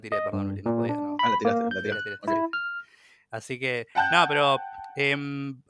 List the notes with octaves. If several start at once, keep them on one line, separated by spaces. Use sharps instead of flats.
D#5
G2
A#2
D4
B5
A#3
G6
F#6
E4
F6
F#5 G5 A5 F#6 G6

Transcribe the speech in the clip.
tiré, perdón, Uli, no podía, no. Ah, la tiraste, la tiraste. Así que, no, pero em,